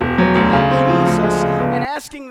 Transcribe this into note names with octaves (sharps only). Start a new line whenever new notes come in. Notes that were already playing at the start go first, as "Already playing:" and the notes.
E1
F#3
D2
C#3
C4
F3
D2
G#3
C#3
G1